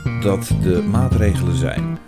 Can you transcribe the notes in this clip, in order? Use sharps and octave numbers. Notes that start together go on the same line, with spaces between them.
A#2
G#1
G#3
F#2
E2
C3
E3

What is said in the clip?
dat de maatregelen zijn